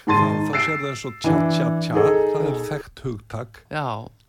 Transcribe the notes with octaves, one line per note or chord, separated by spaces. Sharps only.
G#2 D#3 A5 C6 A6 D#7
E6 A6 C7 D7
E3 D4
D#4 G#4 A4